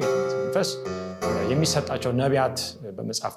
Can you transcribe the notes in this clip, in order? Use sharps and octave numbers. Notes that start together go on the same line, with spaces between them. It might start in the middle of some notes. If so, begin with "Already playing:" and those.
C3 F#3 C#4 E4
F#2
A#1 F2 A2 F#4 E5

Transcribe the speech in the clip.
የትንቢት መንፈስ የሚሰጣቸው ነቢያት በመጽሐፍ